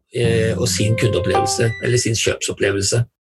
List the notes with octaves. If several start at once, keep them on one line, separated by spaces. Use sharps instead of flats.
F#2 E3 F#3
C5
G4
B6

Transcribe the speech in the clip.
eh, og sin kundeopplevelse eller sin kjøpsopplevelse.